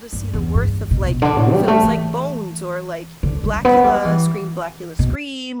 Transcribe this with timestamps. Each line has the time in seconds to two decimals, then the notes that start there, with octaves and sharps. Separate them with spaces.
0.13 G2
0.34 E2
0.55 G2
0.91 B2
1.06 B2
1.22 D3
1.37 A2
1.53 G3
1.68 A3
1.83 E3
3.23 D3
3.44 G3
3.65 B3
3.84 G3
4.05 E3
4.99 B2